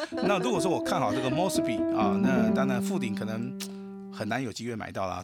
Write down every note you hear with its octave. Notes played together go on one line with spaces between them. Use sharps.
E4
F#4
E4
C4
D#4
D#4
E4
E4
G3
F#3
A3
G3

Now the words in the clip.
那如果说我看好这个 Mosby 啊，那当然附顶可能。很难有机会买到啦。